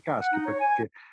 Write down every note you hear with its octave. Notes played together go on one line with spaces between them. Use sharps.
F#5
D#4
C#5
G#5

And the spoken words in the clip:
caschi, perché